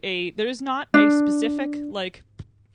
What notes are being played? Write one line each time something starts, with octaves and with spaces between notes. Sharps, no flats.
D4